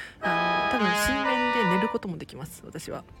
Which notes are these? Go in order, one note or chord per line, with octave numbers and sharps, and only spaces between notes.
B3 E4 G4 G#4 D#5 G#5
G#3
B4 D5 A#5